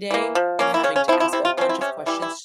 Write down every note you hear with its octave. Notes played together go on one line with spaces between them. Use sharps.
E3 A#3
F3
A#3 C#4
E4
C#3 C#4
C#4
F3 C4 E4
E4
C3 E4
F4
F3 C4 C#4
E4
C3 C#4
E3 G3 E4
E4